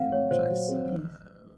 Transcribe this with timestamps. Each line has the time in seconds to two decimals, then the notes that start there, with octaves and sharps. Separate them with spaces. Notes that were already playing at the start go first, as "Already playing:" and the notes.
Already playing: C4 F5 F#5
0.12 A3 C#5
0.30 A#2 C5
0.50 F#3
0.69 C4